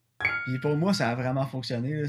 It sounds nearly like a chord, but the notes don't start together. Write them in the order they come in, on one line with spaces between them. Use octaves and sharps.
G#6 C#7 F6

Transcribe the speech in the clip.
Puis pour moi, ça a vraiment fonctionné, là.